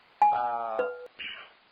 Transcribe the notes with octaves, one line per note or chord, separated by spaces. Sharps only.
G#5
B4